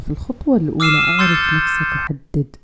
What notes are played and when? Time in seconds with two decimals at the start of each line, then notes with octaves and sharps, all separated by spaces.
0.80 D6 E6 F6 C7 D#7 E7
1.19 C6 E6 G6 A6 C#7